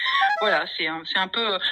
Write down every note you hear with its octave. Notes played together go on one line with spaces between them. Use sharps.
C6
C#6
G5
G#5
E5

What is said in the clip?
voilà, c'est un c'est un peu.